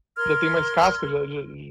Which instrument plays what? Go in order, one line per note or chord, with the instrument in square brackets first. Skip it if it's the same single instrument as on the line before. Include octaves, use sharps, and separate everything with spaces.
[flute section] A#4 C6 F6 G#6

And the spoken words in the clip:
já tem mais casca, já, já,